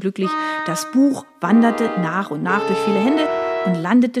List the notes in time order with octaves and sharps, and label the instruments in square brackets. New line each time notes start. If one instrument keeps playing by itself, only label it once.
[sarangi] D#4 [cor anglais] D#5
[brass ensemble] A#3 B3 D#4 F4 G4 G#4
C#3 G#3 G#4 A4
E4 F#4 A#4 E5